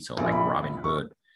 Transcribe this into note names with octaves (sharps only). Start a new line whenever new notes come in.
A#1
B5
C#6